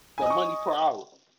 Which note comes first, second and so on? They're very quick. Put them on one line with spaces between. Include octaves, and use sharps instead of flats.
G#5 D#5 D#6 C#6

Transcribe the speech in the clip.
the money per hour